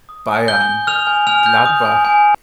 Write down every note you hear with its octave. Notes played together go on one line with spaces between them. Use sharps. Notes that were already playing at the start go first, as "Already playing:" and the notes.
D#6
G#5
G#5 G6 G7
G6
D#6 F6 F7
G#5
G#5 F6 F7
G6
D#6
G#5
G#5